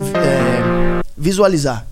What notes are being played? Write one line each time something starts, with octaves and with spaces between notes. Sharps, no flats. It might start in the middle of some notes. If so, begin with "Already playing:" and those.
Already playing: G3
F3 C5 D#5
A#2
F3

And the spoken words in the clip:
é, visualizar.